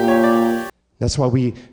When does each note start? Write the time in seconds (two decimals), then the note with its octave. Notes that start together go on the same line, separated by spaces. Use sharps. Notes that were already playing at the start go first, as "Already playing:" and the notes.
Already playing: A#2 G4
0.08 C#5
0.24 D5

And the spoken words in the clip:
That's why we,